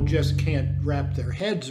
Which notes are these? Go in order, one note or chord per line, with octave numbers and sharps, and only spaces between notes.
C2 F#2 C#3 D4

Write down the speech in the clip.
just can't wrap their heads